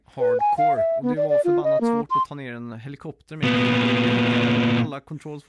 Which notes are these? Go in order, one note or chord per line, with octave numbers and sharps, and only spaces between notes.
B4
G#5
F5
E5
B3
D5
D5
F4
D#5
A#3
C6
A#2 B3